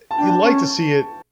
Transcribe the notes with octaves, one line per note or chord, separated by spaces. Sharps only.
A5
D4 G5
A5
C#4 C#6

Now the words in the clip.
you'd like to see it.